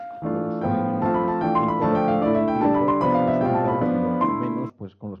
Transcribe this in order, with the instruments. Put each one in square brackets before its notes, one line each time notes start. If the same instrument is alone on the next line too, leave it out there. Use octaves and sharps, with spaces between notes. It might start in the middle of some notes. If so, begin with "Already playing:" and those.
Already playing: [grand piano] F5
E3 A3 D4 F4
A2 F3 B3 F4 G5
F3 A3 C4 F4 A5
B5
A5
E3 A3 D4 F4 G5
C6
B5
D3 F3 A3 D4 A5
G5
F5
D3 A3 E4 D5
E5
G5
D3 G3 D4 A5
B5
C6
C3 F3 B3 D4 B5
F5
E5
B2 G3 C4 F4 G5
A5
B5
F3 B3 D4 F4
D3 A3 E4 C6